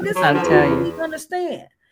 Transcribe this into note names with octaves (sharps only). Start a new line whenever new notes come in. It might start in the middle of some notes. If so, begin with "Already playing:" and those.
F#3
D3
F3
E2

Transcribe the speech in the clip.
This is what people you. need to understand.